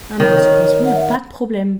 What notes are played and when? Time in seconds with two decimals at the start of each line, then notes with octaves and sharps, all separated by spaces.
0.20 D#3 C#5
0.85 F#5
0.95 E5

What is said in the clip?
un petit Cosmo, il a pas de problème.